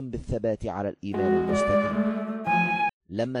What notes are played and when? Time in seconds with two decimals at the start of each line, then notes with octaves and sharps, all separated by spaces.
1.14 G#3 F#4
1.52 D5
1.95 A3
2.47 F3 G#5